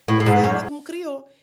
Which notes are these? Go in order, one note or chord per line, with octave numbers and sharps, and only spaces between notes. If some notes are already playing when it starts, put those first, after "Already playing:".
A2
A2
G#2
F#2